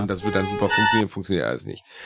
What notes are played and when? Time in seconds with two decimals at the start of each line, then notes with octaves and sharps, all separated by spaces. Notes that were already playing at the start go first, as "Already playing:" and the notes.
0.22 G#4
0.68 A5 A#5 F#6 A6